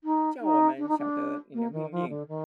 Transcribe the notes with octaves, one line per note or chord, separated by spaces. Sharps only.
D#4
D#4
D4
D#4
D4
A#3
D#3
F3
D3
D#3